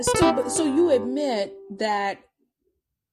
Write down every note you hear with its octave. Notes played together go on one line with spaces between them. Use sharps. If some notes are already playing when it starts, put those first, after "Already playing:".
B4
A4
G2 E4 G4
G2